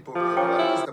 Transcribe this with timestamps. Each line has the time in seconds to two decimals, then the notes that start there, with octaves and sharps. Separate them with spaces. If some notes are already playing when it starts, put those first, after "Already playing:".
0.15 F3 A3 G4
0.37 C#4 F4 A#4 C#5 G5 D6
0.59 E4